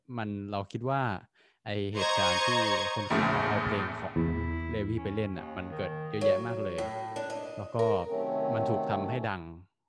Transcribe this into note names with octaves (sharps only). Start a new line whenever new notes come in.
C5 D#5 A#5 C#6 G#6
A#1 E2 A2 C#3 A3
E2 E4
C#4
D#2
D#3
F#3
A2
D4
D#5
A#4
C3 D#3 F#3 A3 C4 C#4